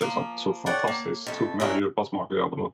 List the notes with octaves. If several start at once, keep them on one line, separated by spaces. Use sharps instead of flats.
F3 A#3
A4 C#5 D5 F#5 G5
A#3
F2 A3
G2 C#4 E4 A#4